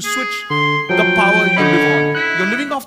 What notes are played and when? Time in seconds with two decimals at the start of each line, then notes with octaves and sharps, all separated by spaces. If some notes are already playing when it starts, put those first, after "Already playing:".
0.04 G#4
0.50 D3 C6
0.89 F3 F#3 G5
1.57 D3 C#4 D#5 B5
2.15 E4 F#6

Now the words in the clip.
switch the power you live on. You're living off